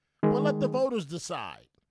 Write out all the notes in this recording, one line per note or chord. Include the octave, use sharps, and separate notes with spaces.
D#3 G#3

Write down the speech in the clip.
But let the voters decide.